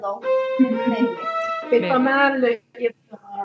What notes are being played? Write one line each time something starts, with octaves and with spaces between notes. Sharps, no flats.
C5
A#4
E5
D#4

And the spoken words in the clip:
Donc, c'est très bien. C'est pas mal le